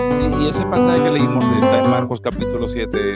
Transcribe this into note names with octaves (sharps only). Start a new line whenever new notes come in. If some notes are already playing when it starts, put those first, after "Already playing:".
Already playing: B3
D3
F#3
G2
B3
D3
B2
A3
C4
B2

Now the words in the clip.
Sí, y ese pasaje que leímos está en Marcos capítulo 7,